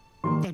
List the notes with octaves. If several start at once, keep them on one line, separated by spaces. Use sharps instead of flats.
D#3 G3 A#3 C6